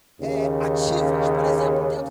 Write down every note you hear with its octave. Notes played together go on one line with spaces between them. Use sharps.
D#2 C#3